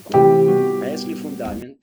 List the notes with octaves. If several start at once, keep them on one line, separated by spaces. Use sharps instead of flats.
C3 E3 A3 C4 E4 G4
G3 B3 F#4